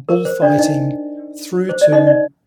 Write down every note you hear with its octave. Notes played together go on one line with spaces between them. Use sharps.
A#4
C5
D4 D5
D#4 D#5
C5
D5
D#4 D#5
D5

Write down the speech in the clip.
bullfighting through to